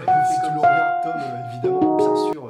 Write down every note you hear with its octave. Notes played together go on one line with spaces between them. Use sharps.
F#5
F5
F#4
D#4
G#4